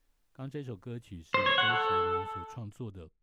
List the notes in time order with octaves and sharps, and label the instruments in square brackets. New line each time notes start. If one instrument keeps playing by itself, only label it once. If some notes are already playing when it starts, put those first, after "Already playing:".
[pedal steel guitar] C5
C#5
F#5
A4